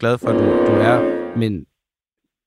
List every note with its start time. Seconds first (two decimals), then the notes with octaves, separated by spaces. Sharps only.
0.24 F2 A#3 B3 C#4 D#4 F4 C#5